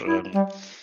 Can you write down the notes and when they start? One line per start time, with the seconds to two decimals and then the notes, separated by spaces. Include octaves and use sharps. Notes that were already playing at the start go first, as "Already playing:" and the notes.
0.05 E4
0.33 G3